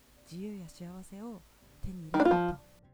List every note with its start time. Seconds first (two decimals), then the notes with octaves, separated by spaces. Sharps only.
2.14 D#3
2.20 D4
2.25 F4
2.31 F3